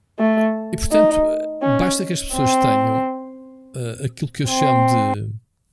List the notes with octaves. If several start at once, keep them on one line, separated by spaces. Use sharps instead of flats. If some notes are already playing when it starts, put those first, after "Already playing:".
A3
D#4
C#4
C4
C4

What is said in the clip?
e portanto, basta que as pessoas tenham uh, aquilo que eu chamo de